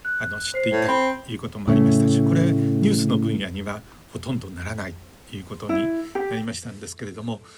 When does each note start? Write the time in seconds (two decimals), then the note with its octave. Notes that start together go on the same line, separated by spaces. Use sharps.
0.05 F#6
0.54 C5 C7
0.72 A2
0.88 C4 B5
1.68 A2 C#3 A3
5.69 E4
6.15 G4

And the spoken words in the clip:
あの知っていたということもありましたしこれニュースの分野にはほとんどならないということになりましたんですけれども